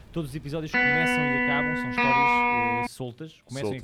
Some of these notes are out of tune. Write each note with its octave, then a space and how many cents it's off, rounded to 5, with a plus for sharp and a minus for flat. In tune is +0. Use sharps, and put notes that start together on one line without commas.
B3 +5
B3 -35